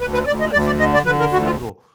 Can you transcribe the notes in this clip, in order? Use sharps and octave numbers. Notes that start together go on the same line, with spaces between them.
D2 B4
B4
D2 D5
D#5
D2 D5
D5
D3 D#5
D5
D3 B4
A#4
D2 F#4
F4